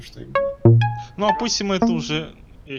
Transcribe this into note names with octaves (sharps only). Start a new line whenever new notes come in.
C#5
A#2
G#5
A5
A#3